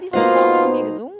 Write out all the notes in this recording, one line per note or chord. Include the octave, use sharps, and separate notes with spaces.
B2 A#3 D#4 F4 C5 F#5